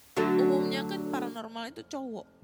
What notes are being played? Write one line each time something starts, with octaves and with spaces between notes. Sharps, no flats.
D3 F#3 A3